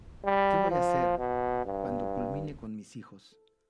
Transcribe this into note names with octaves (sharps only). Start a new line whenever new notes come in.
G3
F3
B2
G2